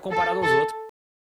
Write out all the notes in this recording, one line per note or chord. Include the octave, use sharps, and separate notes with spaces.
A4
A4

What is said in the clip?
comparado aos outros.